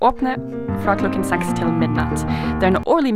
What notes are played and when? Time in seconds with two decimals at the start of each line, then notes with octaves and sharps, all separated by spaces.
0.04 A#3
0.21 A#3
0.36 C3
0.52 A#3
0.68 G2
0.84 D#4
1.00 C4
1.16 G3
1.32 F3
1.48 A#2
1.64 A#2
1.80 A#2
1.96 D#2
2.11 D#3
2.28 D#2
2.44 D#2
2.59 A#2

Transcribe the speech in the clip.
åpne fra klokken seks til midnatt. Det er en årlig